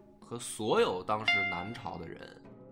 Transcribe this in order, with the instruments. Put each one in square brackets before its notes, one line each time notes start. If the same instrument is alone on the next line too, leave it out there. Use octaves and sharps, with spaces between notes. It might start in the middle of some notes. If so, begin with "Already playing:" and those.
[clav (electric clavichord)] F5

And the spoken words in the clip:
和所有当时南朝的人，